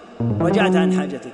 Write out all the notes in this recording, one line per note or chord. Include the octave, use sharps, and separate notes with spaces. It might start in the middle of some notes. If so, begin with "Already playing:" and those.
A#2
G#2
E3
G3
F#3